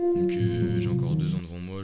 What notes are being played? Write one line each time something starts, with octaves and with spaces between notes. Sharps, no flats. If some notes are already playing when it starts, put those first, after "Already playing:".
Already playing: F4
F#3
A2
F#3
C3
D#3 F#3